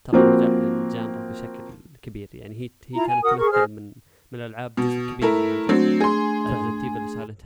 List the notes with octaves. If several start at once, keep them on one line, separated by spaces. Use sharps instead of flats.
F3 A#3 C4 F#4
E4 F4 A#5
G#5
F#4 A#4 F#5 D#6
G#4 A#4 C#6
G#4 C5 D#5 F6
B2
A3 E4 A#4
F#3 A3 C4 D4
G#4 C6